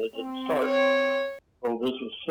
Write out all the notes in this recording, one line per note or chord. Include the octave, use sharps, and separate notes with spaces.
C4
C#5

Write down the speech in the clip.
it didn't start. Well, this was